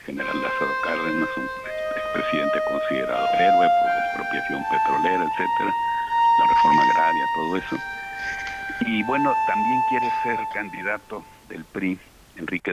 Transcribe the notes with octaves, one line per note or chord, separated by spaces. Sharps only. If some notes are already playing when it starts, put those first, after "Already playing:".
C5
D#5
F5
G5
A5
A#5
A#5
G5
A5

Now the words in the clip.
general Lázaro Cárdenas, un expresidente considerado héroe por la expropiación petrolera, etcétera, la reforma agraria, todo eso. Y bueno, también quiere ser candidato del PRI, Enrique